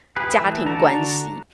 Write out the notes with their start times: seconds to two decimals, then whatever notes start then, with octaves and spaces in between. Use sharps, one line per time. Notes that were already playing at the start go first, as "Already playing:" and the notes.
0.16 G4 G#4 B4
0.33 E3 A3 E5
0.66 D3 F#4 D5 A5 A#5